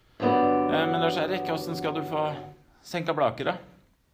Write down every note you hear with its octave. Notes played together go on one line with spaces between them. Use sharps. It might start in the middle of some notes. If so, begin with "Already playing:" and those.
G2 D3 F#3 B3 D5